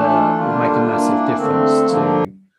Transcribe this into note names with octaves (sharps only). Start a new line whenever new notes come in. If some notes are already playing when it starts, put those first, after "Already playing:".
Already playing: E3 A3 D4
F4
D3 G3 A#3 D4 F4
E3 A#3 D4
D3 A3 C4
D3 F3 A#3